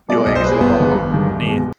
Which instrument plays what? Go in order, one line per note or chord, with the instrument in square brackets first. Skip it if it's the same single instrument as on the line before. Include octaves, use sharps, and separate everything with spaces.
[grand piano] B2 G#3 D5
B1 D#5
C5
B2 G#3 B4
G#4
G1 B3
G2 D#3 G#3
G1
G2 D#3 G#3
C2
B2 G#3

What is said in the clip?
Joo, eikä sillä palkalla. Niin.